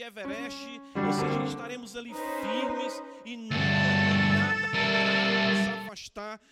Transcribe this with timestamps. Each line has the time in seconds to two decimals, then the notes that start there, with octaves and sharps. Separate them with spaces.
0.25 C#4
0.95 D3 G3 D4 F#4
1.18 D3 A#3 C4
2.09 C#4 D#4 B4 C5
3.51 D2 G2 A4
4.74 G3 A#4